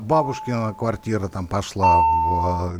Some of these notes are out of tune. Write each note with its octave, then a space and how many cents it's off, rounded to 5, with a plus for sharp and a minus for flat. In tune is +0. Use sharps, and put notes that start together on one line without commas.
A5 -20
A5 +40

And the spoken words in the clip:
бабушкина квартира там пошла. В...